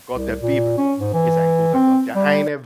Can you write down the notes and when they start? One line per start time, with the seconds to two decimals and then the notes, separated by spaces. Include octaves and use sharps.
0.13 C2
0.42 A#2
0.78 C#4
1.00 G#2
1.13 E3
1.74 C4
2.15 G3